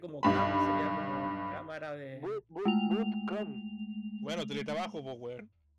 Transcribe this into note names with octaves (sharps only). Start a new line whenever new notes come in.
B1 G2 B5
G#3 A3 F7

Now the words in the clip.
como cama, sería como cámara de. Boot, boot, bootcom. Bueno, teletrabajo, pues, weón.